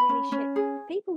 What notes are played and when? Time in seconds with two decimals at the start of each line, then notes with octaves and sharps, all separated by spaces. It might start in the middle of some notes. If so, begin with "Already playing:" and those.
Already playing: B5
0.09 C#4
0.32 C#4
0.56 G#4